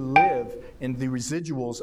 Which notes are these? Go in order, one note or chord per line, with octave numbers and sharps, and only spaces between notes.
G5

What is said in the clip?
live in the residuals